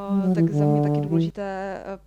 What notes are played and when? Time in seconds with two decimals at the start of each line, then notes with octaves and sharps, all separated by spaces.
0.08 G3
0.22 F#3
0.36 E3
0.50 D3
1.10 E3